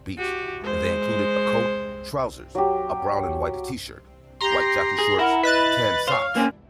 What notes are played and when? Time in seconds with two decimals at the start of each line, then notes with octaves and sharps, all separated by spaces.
0.18 F#4 G4
0.62 G#3 C5
2.55 F#3 G4
4.41 G4 A#5 C6
4.99 G#4
5.19 E4 A#4 F#5
5.43 B4 D#5 F#6 A6
6.07 C5 C#5 F5
6.36 A#3 C4 C#4 G#5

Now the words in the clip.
beach, and they included a coat, trousers, a brown and white t shirt, white jockey shorts, tan socks,